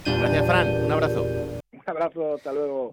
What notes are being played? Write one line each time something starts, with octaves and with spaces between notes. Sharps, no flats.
E2 A#2 G3 D4 G6 D#7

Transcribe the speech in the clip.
Gracias, Fran. Un abrazo. Un abrazo, hasta luego.